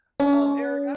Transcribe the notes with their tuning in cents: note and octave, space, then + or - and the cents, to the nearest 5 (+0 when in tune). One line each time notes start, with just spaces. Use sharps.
C#4 +35